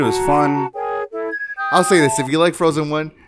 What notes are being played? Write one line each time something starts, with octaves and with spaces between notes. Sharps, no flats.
F#4 A5 A#5
G#4 A#4 C#5 G5
E4 A4
G#6
G5 D#6 G6
E5 A5